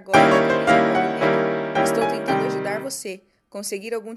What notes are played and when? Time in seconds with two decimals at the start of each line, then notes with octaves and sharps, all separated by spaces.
0.14 D#3 G3 A#3 C#4 E4 G5
0.31 C#5
0.50 C5
0.67 D#3 G3 A#3 C#4 E4 F5
0.95 F#5
1.21 D#3 G3 A#3 C#4 E4
1.75 D#3 G3 A#3 C#4 E4 G5
2.01 G#5
2.28 C3 D#3 G3 G5